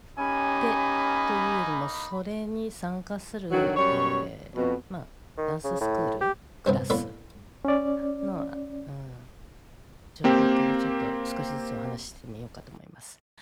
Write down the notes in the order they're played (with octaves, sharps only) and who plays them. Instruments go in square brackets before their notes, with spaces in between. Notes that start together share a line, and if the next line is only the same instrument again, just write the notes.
[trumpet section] A#3 B3 D#4 [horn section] C#4 G4 [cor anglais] G#5 [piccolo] B5
[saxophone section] D3 D#3 F#3
F#2 G3 C#5
F2 B2
[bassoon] D#3
C#3
A2
G4
[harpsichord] G2 C3 B3
A2 A#3 B3 B4 D5
[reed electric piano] C#4 D5
[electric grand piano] A#3 C4 G4